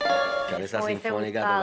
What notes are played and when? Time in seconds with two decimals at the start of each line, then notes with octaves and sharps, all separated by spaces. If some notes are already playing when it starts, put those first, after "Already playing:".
0.01 D5
0.05 F5
0.09 C#5